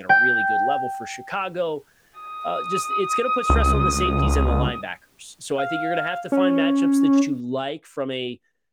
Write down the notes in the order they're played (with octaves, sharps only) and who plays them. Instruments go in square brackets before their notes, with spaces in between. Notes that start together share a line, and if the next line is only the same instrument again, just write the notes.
[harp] G5
[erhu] D#6
[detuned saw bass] C#2
[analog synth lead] F5
C#4